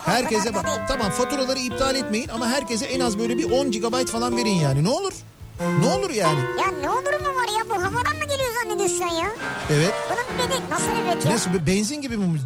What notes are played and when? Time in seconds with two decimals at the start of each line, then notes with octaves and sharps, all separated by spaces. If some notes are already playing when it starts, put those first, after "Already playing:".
0.14 C4
0.64 G2 C5 E5
0.94 G#3 B3
1.71 A#2 F4 B4
1.98 D4
2.37 E4
2.72 C#6
2.94 F3
3.24 A#5
3.49 A4
3.93 F4
4.09 D5
4.32 G3
4.59 E4
5.60 F3 C5
6.24 F4 F#4 B4 A#5 C6
7.82 F#2 A#2 D4
8.63 F4
9.39 C2 C#3 G6
9.84 A#4 D5 E5 F5
10.27 D#3 F3 G#3 F#4 A4
10.78 D#3 F#3 G3 A#3 D#4
11.36 C2 F#4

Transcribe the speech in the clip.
Herkese bak. değil. Tamam faturaları iptal etmeyin ama herkese en az böyle bir 10 GB falan verin yani. Ne olur? Ne olur yani? Ya ne olur mu var ya bu havadan mı geliyor zannediyorsun ya? Evet. Bunun bir bedeli nasıl evet ya? Nasıl be- benzin gibi mi?